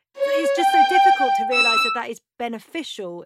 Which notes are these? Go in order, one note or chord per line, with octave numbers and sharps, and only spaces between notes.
C#5
G5
E6